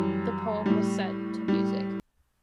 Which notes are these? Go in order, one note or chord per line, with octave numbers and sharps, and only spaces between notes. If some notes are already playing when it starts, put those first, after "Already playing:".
Already playing: F#2 E3 G3
A2 G3
A2 G3